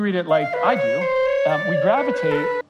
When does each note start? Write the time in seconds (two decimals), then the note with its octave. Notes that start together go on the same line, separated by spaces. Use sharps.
0.29 F5
0.41 F5
0.54 B4
0.66 C#5
0.77 C#5
1.02 C5
1.26 C#5
1.50 D5
1.74 C#5
1.97 B4
2.14 C#5
2.18 B4
2.31 A4
2.35 B4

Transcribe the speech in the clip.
read it like I do, um, we gravitate